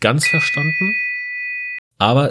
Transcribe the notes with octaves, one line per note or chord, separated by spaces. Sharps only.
B6 D#7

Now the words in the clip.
ganz verstanden. Aber